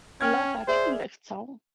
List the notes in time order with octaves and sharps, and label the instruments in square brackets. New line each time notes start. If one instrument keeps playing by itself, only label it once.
[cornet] C#4 [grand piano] G5 F6 G#6
[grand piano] G#4 D5 E5 [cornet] C5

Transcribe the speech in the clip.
latać ile chcą,